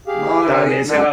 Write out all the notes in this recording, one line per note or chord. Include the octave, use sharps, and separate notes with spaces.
G4 G#4 F5
G4 A#4 C5 C#5 E5
G#4
F#2 G#3